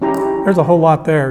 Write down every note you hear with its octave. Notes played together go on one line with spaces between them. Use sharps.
C#4 E4 G4 A#5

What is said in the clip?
There's a whole lot there.